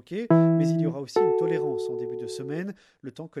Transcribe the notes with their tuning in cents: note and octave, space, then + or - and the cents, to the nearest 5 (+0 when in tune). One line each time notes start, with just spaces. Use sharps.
E3 +0 E4 +0
F#4 +0 A4 +0